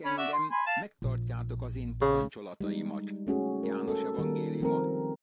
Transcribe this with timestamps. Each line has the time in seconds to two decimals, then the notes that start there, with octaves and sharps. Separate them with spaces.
0.05 C#4 B5
0.18 F#4 D5 E5
0.33 C6
0.51 G#5 B5 C6
0.66 F5 A5
1.02 A#1
2.01 C#3
2.61 G3 G#3 D#4
3.27 A3 C#4 F#4 G#4
3.63 A#4
3.88 A4
4.19 D#3 G3 A#4
4.61 F3 C4 A#4